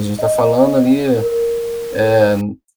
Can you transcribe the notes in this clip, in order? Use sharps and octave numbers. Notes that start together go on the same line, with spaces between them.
D#5
A#4